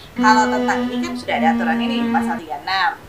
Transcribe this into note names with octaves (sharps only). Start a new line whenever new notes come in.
B3
A#3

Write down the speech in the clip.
kalau tentang ini kan sudah ada aturan ini pasal 36.